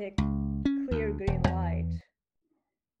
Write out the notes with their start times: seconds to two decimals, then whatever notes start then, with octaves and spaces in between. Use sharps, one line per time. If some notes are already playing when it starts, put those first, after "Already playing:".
0.18 C#2
0.65 C#4
0.91 D2
1.27 E1
1.47 E2